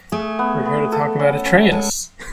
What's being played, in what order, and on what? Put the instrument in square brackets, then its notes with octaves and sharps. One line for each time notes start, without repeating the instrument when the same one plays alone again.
[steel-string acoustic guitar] A3 [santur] G#4
[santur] B3
B3
A4
C#4
C#4
[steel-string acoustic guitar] G#3 [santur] A4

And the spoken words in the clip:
We're here to talk about Atreus.